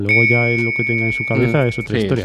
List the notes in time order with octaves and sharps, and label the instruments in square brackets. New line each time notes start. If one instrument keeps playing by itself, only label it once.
[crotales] C#7 D7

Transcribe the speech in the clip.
Luego ya lo que tenga en su cabeza es otra Sí, historia.